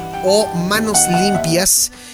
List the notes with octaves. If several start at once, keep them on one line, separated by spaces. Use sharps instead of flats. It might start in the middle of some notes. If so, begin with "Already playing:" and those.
Already playing: G2 E3 F#5
G2 G5
A5
G2
G5
D#3
D#2
D#3 F#5
D#3 F#5
D#2 E5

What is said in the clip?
o Manos Limpias.